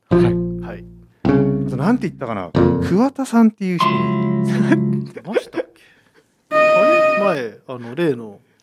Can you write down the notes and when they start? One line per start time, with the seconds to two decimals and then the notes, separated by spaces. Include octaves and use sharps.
0.11 A#1 F3
1.25 C2 C#3
2.55 F#1 F2 A#2
3.80 C#2 F3 F#3 E4 C6
6.53 D#5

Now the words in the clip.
はい。はい。あとなんて言ったかな桑田さんっていう人もいるんですよ。出ましたっけ？あれ？前あの例の